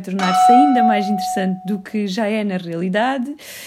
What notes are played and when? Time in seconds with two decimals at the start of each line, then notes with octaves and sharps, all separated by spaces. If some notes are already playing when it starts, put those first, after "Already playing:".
0.19 F#5 E6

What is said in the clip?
tornar-se ainda mais interessante do que já é na realidade.